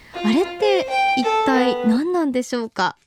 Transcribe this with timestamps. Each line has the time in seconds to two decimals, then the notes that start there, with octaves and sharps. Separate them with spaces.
0.14 F4
0.60 C5
0.89 G5
1.23 A4
1.54 B3